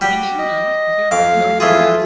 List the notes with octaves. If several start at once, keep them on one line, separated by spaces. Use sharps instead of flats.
G3 F#4 G4
D#5
F2 F5 D6
F2 E3 F4 G#4